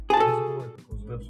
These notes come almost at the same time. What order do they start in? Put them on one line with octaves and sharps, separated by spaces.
G#4 A5 F#4 A4